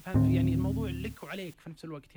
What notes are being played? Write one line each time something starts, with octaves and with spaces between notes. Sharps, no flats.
D2 A2 D#3 C4